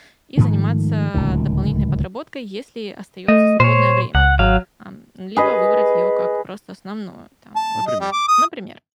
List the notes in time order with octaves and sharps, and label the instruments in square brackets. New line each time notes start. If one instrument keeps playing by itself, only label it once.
[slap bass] G#2 D#3 F3 A3
D1 C#2 D#3
[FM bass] A3 [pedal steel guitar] D#5
[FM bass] A#2 [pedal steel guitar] C5 C#5
[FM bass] C#2 [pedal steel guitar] F#5
[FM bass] G#1 [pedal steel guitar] F#3 F5
[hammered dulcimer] G#4 B4 D#5
[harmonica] A5
D#5
G3
D6
D#6